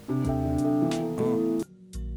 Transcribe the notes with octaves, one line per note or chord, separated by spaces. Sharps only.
C3 D4
A4 E5 G5
D3 D4
A4 E5 G5
E3 B3
E4 A4
A3 B3
E4 A4